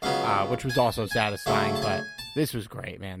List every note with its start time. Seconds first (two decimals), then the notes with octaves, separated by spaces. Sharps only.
0.02 C#2 C#3 F#3 B3 F5
0.70 G#5
0.75 A5
1.11 G#5
1.46 C#3 F#3 A3 D4
1.76 A5
1.82 G#5
2.18 A5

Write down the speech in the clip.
uh, which was also satisfying, but this was great, man.